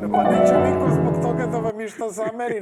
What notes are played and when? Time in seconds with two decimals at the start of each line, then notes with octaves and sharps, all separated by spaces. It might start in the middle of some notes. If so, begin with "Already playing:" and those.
Already playing: G#2
0.14 F#5
0.24 F#3 B3 D5
0.34 E5
0.55 F#2
0.86 C#3 E3